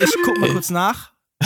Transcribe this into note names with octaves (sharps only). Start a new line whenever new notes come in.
C5
D#4
A#4
F4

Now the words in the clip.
ich guck mal äh, kurz nach.